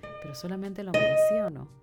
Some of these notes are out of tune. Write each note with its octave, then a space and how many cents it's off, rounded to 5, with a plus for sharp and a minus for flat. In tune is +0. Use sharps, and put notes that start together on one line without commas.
D#5 -45
D#5 +5